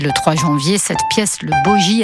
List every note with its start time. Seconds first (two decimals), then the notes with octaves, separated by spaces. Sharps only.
0.10 G5
0.38 C6
0.95 A5
1.52 G5
1.67 G5